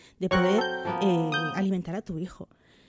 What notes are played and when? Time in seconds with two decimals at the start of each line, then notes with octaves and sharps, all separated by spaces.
0.31 F#3 C4 A#4 C#5 C#6 F#6
0.58 A4 G6
0.85 F3 A#3 B3
1.32 D#6 G6